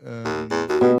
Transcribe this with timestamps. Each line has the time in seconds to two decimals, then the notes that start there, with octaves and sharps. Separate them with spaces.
0.24 D#2
0.51 E2
0.69 D#2 F#4
0.81 G2 B2